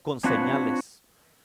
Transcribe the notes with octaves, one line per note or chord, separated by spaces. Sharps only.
C4 D4 F4 F#4 B4 C#5